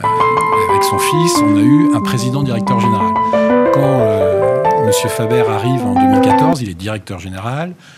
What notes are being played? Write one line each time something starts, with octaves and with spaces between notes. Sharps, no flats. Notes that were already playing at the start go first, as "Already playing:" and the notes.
A4 B5
C6
C6
C6
G4 B5
G4
F4
D4 C6
G3
G3
G3
G3
G3 B5
B5
A3 B5
B5
A3 D5
B3 B4
E4 C5
G4 D5
A4 E5
D5
G4
C5
A4 A5
B4
B4
A4
A4
G4
F4
B3
C4 G5
B4
A5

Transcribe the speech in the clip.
avec son fils, on a eu un président directeur général. Quand M. Faber arrive en 2014, il est directeur général